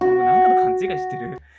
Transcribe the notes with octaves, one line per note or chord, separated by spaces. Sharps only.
F#4